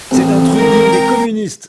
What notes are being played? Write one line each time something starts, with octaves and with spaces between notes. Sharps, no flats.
A1 E2 C4 A4
G#2 A#4
G5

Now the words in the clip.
C'est un truc digne des communistes.